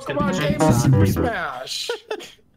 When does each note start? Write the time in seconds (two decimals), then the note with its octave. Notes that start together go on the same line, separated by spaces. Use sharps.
0.20 G3
0.27 F#3
0.38 D3
0.49 D3
0.60 D#3
0.68 A#2
0.77 B2
0.84 C3
0.92 G2
1.00 F#2
1.08 F2
1.16 E2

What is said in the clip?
is gonna Pokemon game is Super people. Smash.